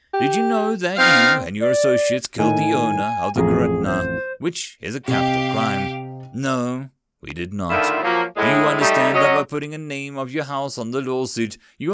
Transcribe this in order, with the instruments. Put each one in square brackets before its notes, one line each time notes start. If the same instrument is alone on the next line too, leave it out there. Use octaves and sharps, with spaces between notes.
[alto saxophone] G4
[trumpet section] B3 D#4 F5 [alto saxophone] C4
[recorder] D5
[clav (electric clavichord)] A2 D#3 [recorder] G#5
[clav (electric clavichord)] A1 F2 A#5 [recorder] G#4
[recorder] C5
[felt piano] C3 D#5 [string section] G4 F5
[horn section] A2 D3 D#3 E4 F4
F3 F#3 A#3
A2 G#3
G3 A3 D#4
F#3 C#4 D#5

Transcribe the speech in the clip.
Did you know that you and your associates killed the owner of the Gretna, which is a capital crime? No, we did not. Do you understand that by putting a name of your house on the lawsuit, you